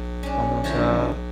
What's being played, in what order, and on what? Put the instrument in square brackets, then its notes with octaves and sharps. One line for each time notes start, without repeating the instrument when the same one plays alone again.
[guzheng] C#4 D4
[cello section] D3 F#3 E4 [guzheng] F3 F#4 C#5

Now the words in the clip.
vamos a